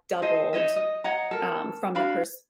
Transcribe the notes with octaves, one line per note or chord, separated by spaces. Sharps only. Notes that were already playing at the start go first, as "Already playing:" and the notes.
G#4 A4 C5 D#5
D#4 C#5 D#5 E5
D#5
C#5 D#5 F#5 A#5
A4 A#4
D4 F#4 F5 B5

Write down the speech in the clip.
doubled um, from the pers-